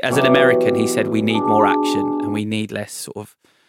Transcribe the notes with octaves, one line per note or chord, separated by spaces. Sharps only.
B2 E3 F#3 G4
D4 G#4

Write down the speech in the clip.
As an American, he said we need more action and we need less sort of